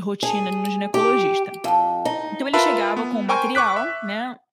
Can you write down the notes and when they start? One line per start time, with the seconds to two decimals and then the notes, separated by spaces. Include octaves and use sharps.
0.23 G#4
0.94 G4
1.64 F2
2.05 D#4
2.53 F4 A#4 B4 E5 A5 B5
2.97 B3
3.29 A#4 C5 G5 G#5 C#6
3.55 C#6 D6 F#6 B6
3.76 E5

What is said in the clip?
rotina no ginecologista. Então ele chegava com o material, né,